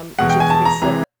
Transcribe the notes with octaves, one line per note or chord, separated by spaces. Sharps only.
E2 B2 G#3 F#5
G5
G#5
A5
A#5
C3 E3 G#3 A#5